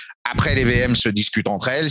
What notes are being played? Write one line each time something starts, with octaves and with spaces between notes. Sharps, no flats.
F#2
G2
G#2
A2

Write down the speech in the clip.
après les VM se discutent entre elles.